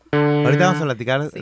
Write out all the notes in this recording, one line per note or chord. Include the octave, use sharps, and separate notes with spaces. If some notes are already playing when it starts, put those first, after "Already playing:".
D3